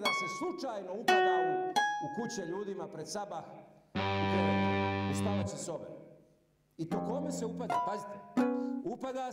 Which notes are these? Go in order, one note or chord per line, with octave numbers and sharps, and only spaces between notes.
C#6
F#4
G#5
G2 G3
F2
F5 A#5 B5
B3 C#4 B4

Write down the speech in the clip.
da se slučajno upada u, u kuće ljudima pred sabah u krevete, u spavaće sobe? I to kome se upada? Pazite, upada